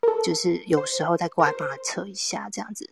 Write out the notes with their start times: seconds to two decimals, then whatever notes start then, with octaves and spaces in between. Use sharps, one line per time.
0.03 A#4
0.08 A4
0.77 C5
1.40 A#4
1.47 C5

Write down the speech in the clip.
就是有时候再过来帮他测一下这样子。